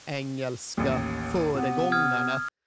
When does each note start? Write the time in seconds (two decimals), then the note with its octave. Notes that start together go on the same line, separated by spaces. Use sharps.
0.77 A1 D#2
1.54 C3 B3
1.92 D#6 F6 G#6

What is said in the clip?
engelska föregångarna,